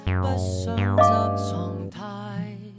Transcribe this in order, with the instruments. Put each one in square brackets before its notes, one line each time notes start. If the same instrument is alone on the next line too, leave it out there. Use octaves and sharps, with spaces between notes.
[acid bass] F#2
G2
[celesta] D#5 F5 D6